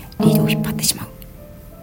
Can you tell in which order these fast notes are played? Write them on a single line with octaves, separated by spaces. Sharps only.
G#3 A3 D#3